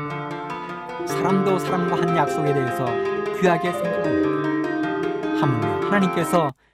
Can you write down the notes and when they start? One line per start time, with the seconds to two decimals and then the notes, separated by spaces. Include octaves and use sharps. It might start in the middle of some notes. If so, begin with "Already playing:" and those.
Already playing: D3
0.10 F3
0.31 F3
0.50 B3
0.69 F3
0.89 B3
0.99 F4
1.09 D3 G4
1.29 D3
1.48 D3
1.67 C4 G#4
1.83 G4
1.88 G#3
1.97 F4
2.08 C4 G4
2.27 C4 G#4
2.46 C4
2.57 F4
2.67 G#3
2.86 G#3 G4
3.05 G#3
3.16 G#4
3.26 G#3
3.45 F4
3.65 G#3
3.74 D5
3.81 C5
3.85 G#3
3.90 B4
3.97 G#4
4.04 D#4 G4
4.23 D3
4.44 D#4
4.63 D#4 F4
4.83 F3 G4
5.03 F3 G#4
5.23 D#4 G#4
5.43 D3 F4
5.61 F3 G4
5.82 D3 F4
6.01 C4
6.21 D#4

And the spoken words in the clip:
사람도 사람과 한 약속에 대해서 귀하게 생각하는데 하물며 하나님께서